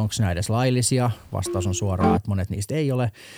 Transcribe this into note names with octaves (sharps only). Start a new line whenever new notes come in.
F4
F3 A3 D#4 G4 A4 G5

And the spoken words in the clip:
onko nämä edes laillisia. Vastaus on suoraan, että monet niistä ei ole.